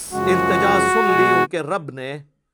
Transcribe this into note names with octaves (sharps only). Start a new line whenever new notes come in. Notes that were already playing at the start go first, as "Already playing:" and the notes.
F#2 C#3 F3 G#3 F#4
B2 G#3